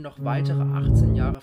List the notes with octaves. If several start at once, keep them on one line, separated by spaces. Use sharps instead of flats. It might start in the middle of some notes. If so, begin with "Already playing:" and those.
C#3
A1 D2